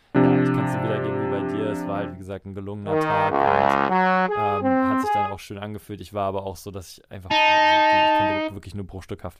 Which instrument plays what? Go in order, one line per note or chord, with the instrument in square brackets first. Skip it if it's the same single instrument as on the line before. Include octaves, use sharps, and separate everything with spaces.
[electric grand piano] C3 F3 D4
[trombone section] D#3
C#2
F#3
G#4
C4
G#4
[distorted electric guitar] D#4 [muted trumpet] A5